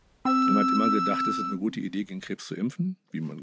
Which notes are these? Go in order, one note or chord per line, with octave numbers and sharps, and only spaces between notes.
C4 E6